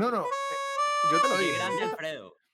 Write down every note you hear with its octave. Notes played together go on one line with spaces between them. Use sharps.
B4
C#5
D5
D5
C#5
B4
A4